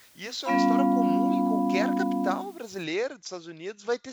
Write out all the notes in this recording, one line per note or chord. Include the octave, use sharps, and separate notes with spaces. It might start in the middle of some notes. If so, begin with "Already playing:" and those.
G3 B3 C#4 F4 F5 B5